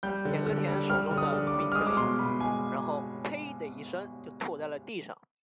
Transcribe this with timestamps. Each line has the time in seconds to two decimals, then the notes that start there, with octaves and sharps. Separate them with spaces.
0.03 G3 G6
0.25 D3
0.46 D3
0.68 G3
0.90 G3 F6
1.11 D3
1.17 D#6
1.32 D3
1.47 D6
1.54 G3
1.72 F6
1.75 G#3 D#6
1.87 D6
1.97 B2 C6
2.19 B2 B5
2.40 G#3 G#5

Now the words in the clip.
舔了舔手中的冰淇淋，然后。呸的一声，就吐在了地上，